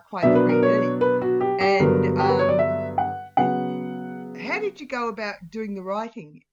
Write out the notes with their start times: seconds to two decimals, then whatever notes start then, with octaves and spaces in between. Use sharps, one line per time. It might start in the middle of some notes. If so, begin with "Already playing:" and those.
0.23 B2 F#3 B3 D4 E5
0.35 B4
0.49 A#4
0.63 C#5
1.01 B4
1.22 F#4
1.41 G4
1.61 G4
1.80 G2 D3 F#3 B3 A#4
2.19 G4
2.29 B4
2.39 C#5
2.49 D5
2.59 E5
2.98 F#5
3.37 C#3 F#3 B3 F#5